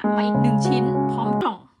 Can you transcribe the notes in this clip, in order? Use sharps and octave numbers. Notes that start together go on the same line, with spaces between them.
G#3
C#3
F#4
C#4
G#3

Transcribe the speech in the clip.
มาอีกหนึ่งชิ้นพร้อมกล่อง